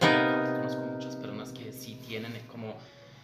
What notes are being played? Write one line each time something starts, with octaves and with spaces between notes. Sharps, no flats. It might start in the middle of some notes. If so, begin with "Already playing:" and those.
C3 A#3 B3 D#4 A#4